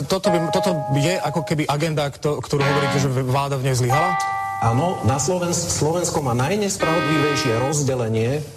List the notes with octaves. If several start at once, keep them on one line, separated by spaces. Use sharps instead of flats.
D#5 G#5
F#2 C#4
G5 A5 D6 B6
D#4 G4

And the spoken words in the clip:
toto, by, toto je ako keby agenda, ktorú hovoríte, že vláda v nej zlyhala? Áno, na Slovensk, Slovensko má najnespravodlivejšie rozdelenie